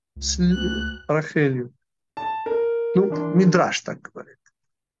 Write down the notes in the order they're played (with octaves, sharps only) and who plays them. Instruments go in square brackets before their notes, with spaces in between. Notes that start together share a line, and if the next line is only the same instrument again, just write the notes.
[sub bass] C#2
[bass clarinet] D2 [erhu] F#6
[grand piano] A5
A#4
[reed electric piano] E3 D4 C6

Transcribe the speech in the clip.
с Рахелью. Ну, Мидраш так говорит,